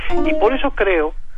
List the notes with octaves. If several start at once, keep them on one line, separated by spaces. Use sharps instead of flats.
F4
D4
D#4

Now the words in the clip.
Y por eso creo